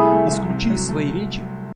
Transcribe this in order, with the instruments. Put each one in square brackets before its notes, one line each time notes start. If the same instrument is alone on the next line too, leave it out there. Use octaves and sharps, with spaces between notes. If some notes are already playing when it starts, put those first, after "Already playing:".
Already playing: [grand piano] C2 C3 A3 [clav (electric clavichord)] E4 G#4
[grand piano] A3
C2
C3
F#3
A3